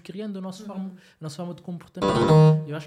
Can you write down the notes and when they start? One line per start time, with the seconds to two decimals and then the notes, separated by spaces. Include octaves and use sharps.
2.02 G2
2.09 A2
2.15 A#2
2.22 G2
2.28 D#3